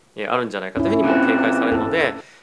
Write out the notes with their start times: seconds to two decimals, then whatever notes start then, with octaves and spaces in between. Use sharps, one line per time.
0.77 C#4 E4
1.04 A#2 E3 C4
1.72 A4